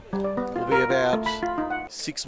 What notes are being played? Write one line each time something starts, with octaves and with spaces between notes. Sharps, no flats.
G3
D5
B3
F4
A#4
F4
A3
B5
F4
D#4
F#5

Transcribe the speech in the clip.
will be about six